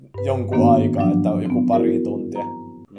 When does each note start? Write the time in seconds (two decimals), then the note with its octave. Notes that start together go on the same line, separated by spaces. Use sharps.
0.14 G2 B4
0.52 G#2 D#3 A#3 B3 D4 F#4
0.98 F3 F#3 D4
1.46 B3 C4
1.73 B3 E4 F#4 G#4 A#4
2.35 C5 A#5